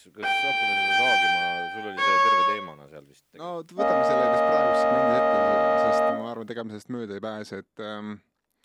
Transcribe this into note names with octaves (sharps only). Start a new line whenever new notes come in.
G5
C#5
A#3 C#4 D#5